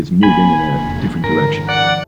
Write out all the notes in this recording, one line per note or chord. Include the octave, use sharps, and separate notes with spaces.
D1 A#3 G#5 B5
E1 F2 D3
G#2 D#3 F3 A#4
D5 F#5